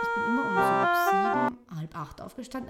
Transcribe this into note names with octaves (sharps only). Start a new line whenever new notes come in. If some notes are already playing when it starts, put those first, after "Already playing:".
Already playing: A#4
C3 G3 G4
F4
G4
F4
C3 D4